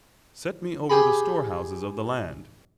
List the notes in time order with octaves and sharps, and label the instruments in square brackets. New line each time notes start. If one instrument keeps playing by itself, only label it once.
[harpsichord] G4 G#4 B5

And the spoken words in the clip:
Set me over the storehouses of the land.